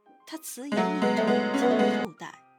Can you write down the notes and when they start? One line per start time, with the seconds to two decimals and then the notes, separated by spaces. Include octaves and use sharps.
0.72 G#3
0.76 F#3 A3
1.02 G#3 B3
1.18 A3
1.27 G#3 B3
1.54 C#4
1.62 B3
1.71 A3
1.79 G#3 B3